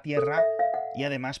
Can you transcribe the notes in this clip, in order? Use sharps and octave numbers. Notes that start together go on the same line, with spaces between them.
A4
E5
F5
F#5